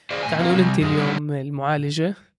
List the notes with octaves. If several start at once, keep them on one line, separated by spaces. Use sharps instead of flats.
G#4 C5 D5
A2 G#5
G#3 C4 C#4 A#4 F5
C3 G3
F#2 G#3
G3 D#4 F#4 B4 C#5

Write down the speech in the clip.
تعال نقول أنت اليوم المعالجة.